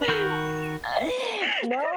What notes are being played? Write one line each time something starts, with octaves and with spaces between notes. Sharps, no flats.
D#3 F#4 A#4 B5 G6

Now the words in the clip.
No,